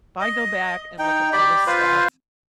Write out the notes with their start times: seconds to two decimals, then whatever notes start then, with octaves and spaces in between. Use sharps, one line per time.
0.21 D#5
0.99 D#4 G5
1.33 G4 D5 B5
1.67 F4 B4 C5